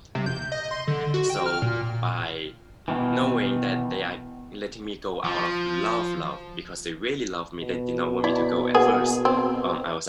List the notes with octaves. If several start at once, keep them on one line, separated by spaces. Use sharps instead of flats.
C3
G6
D#5
C6
D3
F#4
G5
F6
A#2
B2 D#3 E3
F3
B2
E4 D5
A#3 B3 G#4
C4